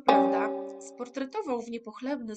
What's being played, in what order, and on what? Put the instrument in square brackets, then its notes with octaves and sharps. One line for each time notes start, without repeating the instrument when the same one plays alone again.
[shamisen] G3 C#4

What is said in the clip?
prawda, sportretował w niepochlebny